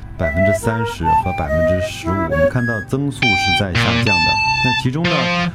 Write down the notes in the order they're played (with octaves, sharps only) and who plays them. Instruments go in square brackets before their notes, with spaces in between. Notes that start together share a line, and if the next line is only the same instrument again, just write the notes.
[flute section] E5
A#4
A5
G5
D#5
E4
C#5
G#6
[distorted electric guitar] G5
A#2
A5
F3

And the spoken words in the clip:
百分之三十和百分之十五。我们看到增速是在下降的。那其中呢，